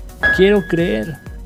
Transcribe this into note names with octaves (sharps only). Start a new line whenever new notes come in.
G#6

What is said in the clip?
quiero creer?